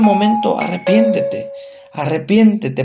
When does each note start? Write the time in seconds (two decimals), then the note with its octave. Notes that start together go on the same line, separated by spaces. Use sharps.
0.04 G#5
0.61 C#7
0.87 C#5